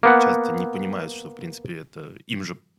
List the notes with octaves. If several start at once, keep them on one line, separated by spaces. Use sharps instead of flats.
A#3 B3 F#5